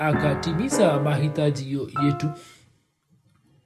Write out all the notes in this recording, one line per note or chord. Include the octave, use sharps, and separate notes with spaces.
E1 G#3 F#4 A6
A#3 D4 D#4 G#4 B4 C5
F4 E6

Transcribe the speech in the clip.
akatimiza mahitaji yetu.